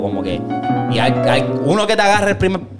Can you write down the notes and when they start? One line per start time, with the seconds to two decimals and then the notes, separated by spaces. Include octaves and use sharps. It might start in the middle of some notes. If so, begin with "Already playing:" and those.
Already playing: G#2
0.12 C#4
0.32 A#2
0.50 C#4 F#5
0.63 F#5
0.69 B2
0.76 G5
0.89 B2
1.02 F5
1.08 B2
1.16 E5
1.23 C#5
1.28 C3 D5
1.48 C3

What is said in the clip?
Como que. Y hay, hay uno que te agarre el primer,